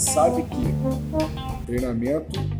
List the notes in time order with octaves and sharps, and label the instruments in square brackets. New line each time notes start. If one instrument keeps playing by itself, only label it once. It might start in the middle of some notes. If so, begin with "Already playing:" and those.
Already playing: [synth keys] G2 F3 G#3
[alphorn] B3
[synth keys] D#2 D3 F3 B3 D4
[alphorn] C4
[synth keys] G1 F2 C3 D#3 [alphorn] D#4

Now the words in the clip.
sabe que treinamento